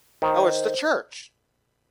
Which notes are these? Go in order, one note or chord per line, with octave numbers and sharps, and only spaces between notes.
D#3 C5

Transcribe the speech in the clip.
In other words, the church.